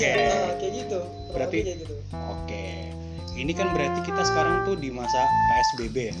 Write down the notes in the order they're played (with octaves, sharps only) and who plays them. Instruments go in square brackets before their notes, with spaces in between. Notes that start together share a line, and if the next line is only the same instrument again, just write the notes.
[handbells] G#4 F5
[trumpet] F4
G4
A5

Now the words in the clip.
iya ah, kayak gitu kurang Berarti- kayak gitu Oke. Ini kan berarti kita sekarang tuh di masa PSBB ya?